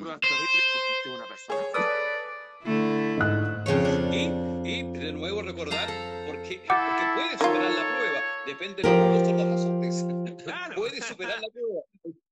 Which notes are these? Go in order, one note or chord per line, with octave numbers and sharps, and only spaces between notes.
C5
G#4 C#5
A4 B4 D5 D#6
D3 A3 E4
G#2 F#6
F2 C#3 F3 C#5
D4
C5 F5 A5 A#5
A4
E4 A4 F#5 D6 G6
D#3 F4 A4 C#5
F3 G4 A#4